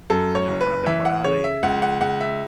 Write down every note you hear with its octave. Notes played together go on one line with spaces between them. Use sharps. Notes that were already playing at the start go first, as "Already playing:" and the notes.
F#2 A4
C#5
F#1
B4
E3 E5
F#5
C#3 C#5
E5
C#2 F#5
F#5
C#2 F#5
E5